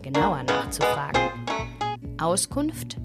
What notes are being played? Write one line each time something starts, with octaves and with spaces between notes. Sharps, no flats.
F#3 A#3 D4 F#4
C#3 E3 G#3 B3
B2 G#3 B3
C4 F4 G#4 C5
F#3 A3 C#4
G#4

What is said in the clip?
genauer nachzufragen. Auskunft